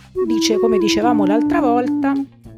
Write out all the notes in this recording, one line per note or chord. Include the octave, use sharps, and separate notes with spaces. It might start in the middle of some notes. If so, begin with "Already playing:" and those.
F#4
E4
F#4
E4
E4
D4
D4
C#4